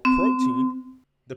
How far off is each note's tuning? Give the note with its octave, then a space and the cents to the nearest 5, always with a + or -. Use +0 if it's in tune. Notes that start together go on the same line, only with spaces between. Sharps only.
C4 -30